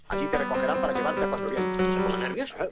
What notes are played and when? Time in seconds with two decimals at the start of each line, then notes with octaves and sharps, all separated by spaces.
0.12 G3
0.33 B3
0.54 C4
0.74 C4
0.95 B3
1.17 G3
1.38 G3
1.57 F#3
1.79 F#3
1.99 G3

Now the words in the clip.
Allí te recogerán para llevarte a Cuatro Vientos. No se ponga nervioso.